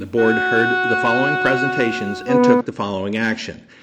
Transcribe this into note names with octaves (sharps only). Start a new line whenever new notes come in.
F#4
B3